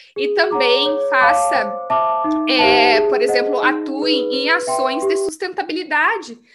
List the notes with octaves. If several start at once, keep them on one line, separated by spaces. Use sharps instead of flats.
G#4
C#5 F#5 A#5 D6
C#5
F5 A5 D6
C5
E5 A5 D6
D#4
G4 C5 E5 A5
G#4
C5 D#5 F#5
D#4
G#4 B4
B4
E5 G5 C6
G4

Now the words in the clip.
e também faça é, por exemplo, atuem em ações de sustentabilidade,